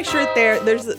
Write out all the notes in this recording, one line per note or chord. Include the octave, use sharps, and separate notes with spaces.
C4 D#4 E5